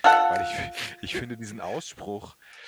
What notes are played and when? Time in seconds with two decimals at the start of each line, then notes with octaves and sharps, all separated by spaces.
0.04 F4 A4 F#5